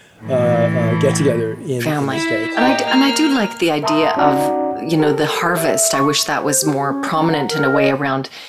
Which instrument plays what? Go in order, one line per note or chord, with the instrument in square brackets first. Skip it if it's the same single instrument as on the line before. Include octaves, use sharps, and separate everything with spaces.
[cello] A2 E3
[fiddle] E4 E5
D#4 G4
A#3 F6
[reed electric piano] A#4 E5 A5 A#5 C6 D#6
C#4 D#4 F#4 D5 F#5 A#5
G4 A4 A#4
E5
C#6
[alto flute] C5
G4
C#4
A#5
F#5
A#4
D#5